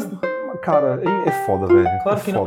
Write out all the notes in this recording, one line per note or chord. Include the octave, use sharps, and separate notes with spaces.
C5
D5
A#4
G4
F4
F#5